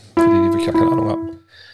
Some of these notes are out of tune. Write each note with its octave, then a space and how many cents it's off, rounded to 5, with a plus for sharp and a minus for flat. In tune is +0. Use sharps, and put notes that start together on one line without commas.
E4 +25
E4 -5